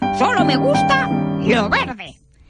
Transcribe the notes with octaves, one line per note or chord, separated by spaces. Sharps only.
G2 G5
D#3 G3 C#4 G5
G2 G5
D#3 G3 C#4
F2